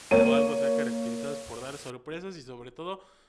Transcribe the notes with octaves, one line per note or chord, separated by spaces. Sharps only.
A#3 C#5 D#7